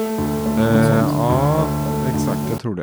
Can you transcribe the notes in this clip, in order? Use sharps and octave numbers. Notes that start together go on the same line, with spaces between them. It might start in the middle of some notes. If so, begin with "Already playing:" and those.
Already playing: A3 A4
D2
A3
D3
D3
D2
A3
A3
D2
F#3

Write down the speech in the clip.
Eh, ja, exakt, jag tror det.